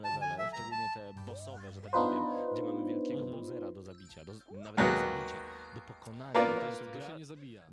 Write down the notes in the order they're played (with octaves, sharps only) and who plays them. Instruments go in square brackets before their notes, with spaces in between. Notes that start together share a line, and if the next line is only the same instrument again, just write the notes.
[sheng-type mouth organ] A5
G#5
E5
A#5
A5
[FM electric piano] B3 D4 D#4 F4 B4 C5
[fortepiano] D#2 F#3 G#3 A#3 B3
A#3 B3 F4 A#4 D5